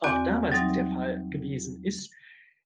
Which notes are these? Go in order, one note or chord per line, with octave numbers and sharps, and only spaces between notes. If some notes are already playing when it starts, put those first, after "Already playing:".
E2 C4 F#4 D5 G#5 D6
E3 F#3 G3 C4 D#4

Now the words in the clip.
auch damals der Fall gewesen ist,